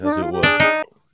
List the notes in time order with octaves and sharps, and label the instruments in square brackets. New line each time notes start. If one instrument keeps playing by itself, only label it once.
[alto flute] D4
D#4
F4
G4
[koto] D4 [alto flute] G#4
[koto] D#4 [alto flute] G#4